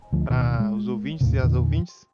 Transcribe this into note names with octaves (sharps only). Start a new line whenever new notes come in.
D2 F3
D1 B2 D#3
G#3
D#2 A2 C3
E2 A#2 D3 E3